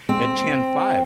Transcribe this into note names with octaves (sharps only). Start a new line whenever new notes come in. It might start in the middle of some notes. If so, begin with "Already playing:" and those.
C4